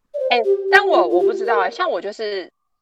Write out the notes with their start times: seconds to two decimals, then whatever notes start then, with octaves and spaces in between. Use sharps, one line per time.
0.14 D5
0.19 C5
0.44 G4
0.68 G4
0.93 F4
1.10 F4
1.19 G4
1.45 A#4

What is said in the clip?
哎，但我我不知道哎，像我就是